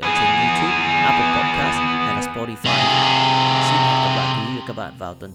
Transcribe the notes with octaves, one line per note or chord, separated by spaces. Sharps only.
B3 G#4
C3 G#4